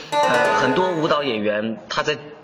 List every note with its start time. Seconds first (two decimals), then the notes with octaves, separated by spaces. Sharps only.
0.12 D4
0.23 C4
0.34 B3
0.45 G#3